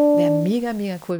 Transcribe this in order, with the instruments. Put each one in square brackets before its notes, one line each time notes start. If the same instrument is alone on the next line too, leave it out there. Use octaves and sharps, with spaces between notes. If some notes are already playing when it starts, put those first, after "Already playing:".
Already playing: [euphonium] D4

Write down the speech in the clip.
Wäre mega, mega cool.